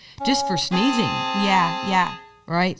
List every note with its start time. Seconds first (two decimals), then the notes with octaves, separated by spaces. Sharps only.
0.20 C#4
0.72 C4 G#4 A5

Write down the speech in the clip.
just for sneezing, yeah yeah right?